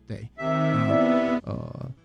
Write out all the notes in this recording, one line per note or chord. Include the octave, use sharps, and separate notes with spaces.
C3 D#3 E5
B3 E4 D5